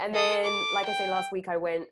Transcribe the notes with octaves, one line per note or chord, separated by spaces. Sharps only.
A4 D#6
D6
G5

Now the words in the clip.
And then, like I say, last week I went.